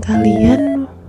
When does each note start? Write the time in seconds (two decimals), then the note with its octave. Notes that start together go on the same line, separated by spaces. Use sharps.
0.14 A2 F5
0.36 E5
0.58 D#5
0.67 E5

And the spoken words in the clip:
kalian,